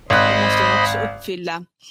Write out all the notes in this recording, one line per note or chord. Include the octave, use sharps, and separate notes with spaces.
G#1 C5 D#5 B5 F#6